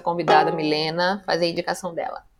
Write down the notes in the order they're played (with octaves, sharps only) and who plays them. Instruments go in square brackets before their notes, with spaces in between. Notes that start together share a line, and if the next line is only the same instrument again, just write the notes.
[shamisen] F#3 G#4 D#5